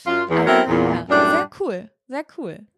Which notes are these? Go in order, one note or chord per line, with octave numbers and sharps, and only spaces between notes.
F#2 F4
E2
F#3 C4 E4 A4 A#4
E2 A#2
F#2 A2 G3 D4